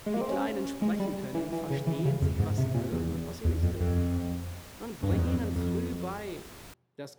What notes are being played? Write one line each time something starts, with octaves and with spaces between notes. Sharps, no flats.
G#3
A#3
C4
C#4
G#3
G3
E3
E3
C#3
E3
C#3
F2
G#2
C3
A#2
E2
E2
F2
F2
G2
F2
E2
F2
F2